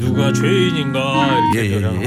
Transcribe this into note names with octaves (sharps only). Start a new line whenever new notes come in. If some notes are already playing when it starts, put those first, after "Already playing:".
Already playing: B2 G#3 B3 F4
B2 G#3 B3 C#4 F4
F#2 D#3 F#3 B3
F#2 D#3 F#3 B3 D#4
C#4
D#4